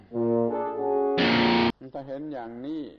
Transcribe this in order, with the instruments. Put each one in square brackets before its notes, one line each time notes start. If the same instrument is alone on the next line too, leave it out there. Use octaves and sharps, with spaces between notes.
[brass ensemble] A#2
D4 G#4 A4
C#4 F#4 G#4
[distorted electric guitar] F2 A#2